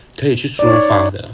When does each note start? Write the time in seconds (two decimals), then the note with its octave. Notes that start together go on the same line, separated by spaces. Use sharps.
0.59 D5
0.62 D#4
0.66 C#5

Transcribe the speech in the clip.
可以去抒发的。